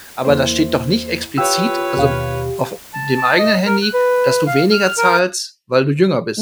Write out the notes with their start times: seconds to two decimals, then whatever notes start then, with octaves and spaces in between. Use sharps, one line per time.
0.25 E2 A#3 E4 C5
1.38 F4 G4 B4 C#5 G5 E6
1.97 D#2 B2 G4 F5
2.94 A5
3.18 A5
3.38 D#5
3.66 A#4
3.82 F#6
3.94 B4
4.47 F5
4.71 F6
4.98 A#4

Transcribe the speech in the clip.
Aber da steht doch nicht explizit, also auf dem eigenen Handy, dass du weniger zahlst, weil du jünger bist.